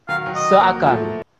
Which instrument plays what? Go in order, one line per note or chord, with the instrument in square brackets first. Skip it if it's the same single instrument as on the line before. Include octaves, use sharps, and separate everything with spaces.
[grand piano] D#3 F#3 [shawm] F5
[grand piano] D#3 F#3
[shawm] D#5
[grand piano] F#3 A#3
F3 A3